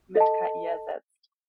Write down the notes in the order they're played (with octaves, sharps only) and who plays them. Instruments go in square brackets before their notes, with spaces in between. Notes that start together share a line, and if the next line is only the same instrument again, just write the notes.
[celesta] A4 D#5 A5